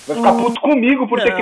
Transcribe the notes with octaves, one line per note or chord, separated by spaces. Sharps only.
A#3